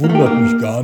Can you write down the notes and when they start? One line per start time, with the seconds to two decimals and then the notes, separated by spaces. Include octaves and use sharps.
0.04 A#3
0.09 A3
0.15 G4
0.21 D#4
0.26 A#3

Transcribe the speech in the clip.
wundert mich gar